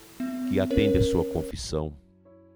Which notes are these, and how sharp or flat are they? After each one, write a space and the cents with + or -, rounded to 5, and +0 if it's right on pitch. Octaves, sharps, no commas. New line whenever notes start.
B3 +45 E5 +20
C#4 -20 A#4 +15 C#5 -30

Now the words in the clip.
que atende a sua confissão.